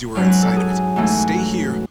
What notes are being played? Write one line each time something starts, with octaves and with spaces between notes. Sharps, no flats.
G#2 F#3 C#4 C#5
B4
A4
G#4
G#2 E3 A3 C#4 F#4
F#4